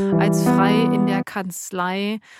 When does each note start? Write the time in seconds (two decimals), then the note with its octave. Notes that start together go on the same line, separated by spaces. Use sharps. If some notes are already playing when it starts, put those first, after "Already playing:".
Already playing: G3
0.12 E3
0.46 B3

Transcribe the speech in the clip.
als Frei in der Kanzlei